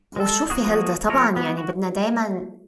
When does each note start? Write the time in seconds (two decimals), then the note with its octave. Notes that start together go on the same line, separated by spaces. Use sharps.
0.16 G#3 A4
0.50 F3 A#3 B3 F#4 G#4
1.09 F3 A3 F4 A#4 C#5
1.36 B3
1.57 F#4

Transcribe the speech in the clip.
وشوفي هلدا؟ طبعا يعني بدنا دائما